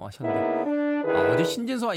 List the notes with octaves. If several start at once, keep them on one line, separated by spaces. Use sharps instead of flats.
C#3 A#3 B3 D#4 E4
D4
D3 D#3 E4 G#4 B4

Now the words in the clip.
하셨는데, 아, 어제 신진서와